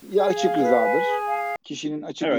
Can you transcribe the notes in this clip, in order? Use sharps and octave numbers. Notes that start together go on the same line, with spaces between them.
G#4
F5
B4
G#5
G#4
F5